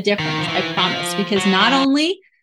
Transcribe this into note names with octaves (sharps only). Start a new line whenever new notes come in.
D#3
F3
E3
F3
F#3
F#3
F3